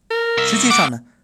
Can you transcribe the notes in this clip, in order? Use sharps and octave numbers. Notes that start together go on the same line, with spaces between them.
A#4
C2 E5
A3 F#5 D6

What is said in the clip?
实际上呢